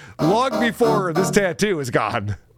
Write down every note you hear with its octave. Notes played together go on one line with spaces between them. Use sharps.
D#2 D#3 G3 C4 E4
D#2 D#3 G3 C4 E4
D2 D3 F#3 A#3 D4
D2 D3 F#3 A#3 D4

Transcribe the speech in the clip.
long before this tattoo is gone.